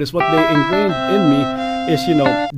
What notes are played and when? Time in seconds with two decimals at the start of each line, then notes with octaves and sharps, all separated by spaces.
0.20 G4 E5
0.38 E4
0.55 E4
0.73 D4
0.89 C4 E5
1.59 F5
2.26 D4